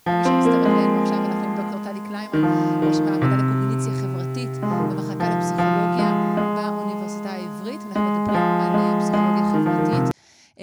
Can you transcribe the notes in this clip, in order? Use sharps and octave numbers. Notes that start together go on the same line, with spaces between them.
F3
C4
A#3
G#3
D#3
F3
D#3
C3
G#3
F3
D#3
F3
F3
G#3
G#3
G#3
G#3
F3
G#3
G#3
D#3
F3
D#3
C3